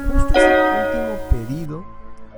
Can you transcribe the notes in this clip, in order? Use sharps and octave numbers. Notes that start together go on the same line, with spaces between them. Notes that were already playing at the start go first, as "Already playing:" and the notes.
Already playing: C#4
D#4 F#4 C#5 F#5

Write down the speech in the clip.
justo ese último pedido